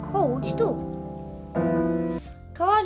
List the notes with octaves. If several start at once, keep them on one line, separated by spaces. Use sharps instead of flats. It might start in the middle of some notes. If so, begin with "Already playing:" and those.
Already playing: D3 F3 A3
E3 G3 C4
F3 B3 E4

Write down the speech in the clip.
codes too. Todd